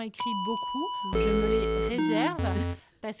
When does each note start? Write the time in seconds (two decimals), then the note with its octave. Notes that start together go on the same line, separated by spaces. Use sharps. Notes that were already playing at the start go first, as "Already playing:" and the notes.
0.20 B5
1.13 A1 A4
1.98 D#4
2.39 F2